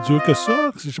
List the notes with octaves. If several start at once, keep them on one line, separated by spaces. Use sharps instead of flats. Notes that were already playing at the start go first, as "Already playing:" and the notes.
Already playing: C4 F4
D#5
D5